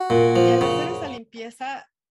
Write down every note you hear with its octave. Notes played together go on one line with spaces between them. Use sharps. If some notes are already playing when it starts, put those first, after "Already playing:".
Already playing: F#4
A#2
F3
C#3